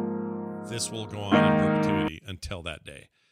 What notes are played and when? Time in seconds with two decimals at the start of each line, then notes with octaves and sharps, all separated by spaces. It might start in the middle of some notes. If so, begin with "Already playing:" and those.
Already playing: G#2 F3 A#3
1.31 G#2 D#3 A#3 D#4